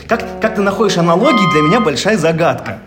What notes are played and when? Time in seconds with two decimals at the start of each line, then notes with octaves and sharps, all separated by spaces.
0.13 F#3
1.25 C6 D#6